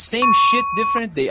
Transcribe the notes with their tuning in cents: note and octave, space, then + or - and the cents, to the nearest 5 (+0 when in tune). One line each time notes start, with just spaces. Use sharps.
C#6 +10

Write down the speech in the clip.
Same shit, different day.